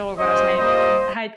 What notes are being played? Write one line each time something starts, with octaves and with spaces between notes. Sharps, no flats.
G3 C#4 F4 C5 D#5
G3 A#3 F4 C5 D#5